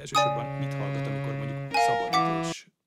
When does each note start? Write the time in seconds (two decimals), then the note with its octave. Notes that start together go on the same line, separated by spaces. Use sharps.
0.15 C#3 D5 G#5 D#6
1.74 A#4 F5 G#5
2.13 E3 F#5 D6 B6